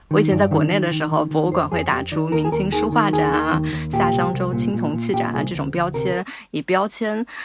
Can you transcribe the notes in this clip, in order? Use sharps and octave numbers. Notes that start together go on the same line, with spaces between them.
D#3
G2 D5
D#3
D#3
D#3
D#3
D#3
F2 C5
F2 G#4
F2 G4
D#3 D5
D#2 A#4
G#4
D#2 A#4
D#3 G#4
D#3
D#2 G#4
D#3
D#2
D#2
A#2 G4
C2
C2
A#2
A#2
A#2
A#2 G4
C2 G#4
D2
D2
C3 A#4